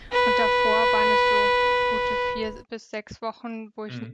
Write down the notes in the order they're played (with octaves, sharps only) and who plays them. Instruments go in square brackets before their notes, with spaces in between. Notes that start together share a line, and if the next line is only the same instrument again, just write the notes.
[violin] B4